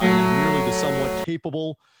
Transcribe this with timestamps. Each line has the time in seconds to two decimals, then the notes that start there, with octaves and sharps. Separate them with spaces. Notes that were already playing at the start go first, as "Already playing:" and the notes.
Already playing: F#3 A3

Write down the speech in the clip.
I am merely the somewhat capable,